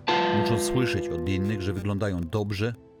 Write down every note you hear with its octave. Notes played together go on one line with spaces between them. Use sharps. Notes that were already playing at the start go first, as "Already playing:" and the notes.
F4 B4 A5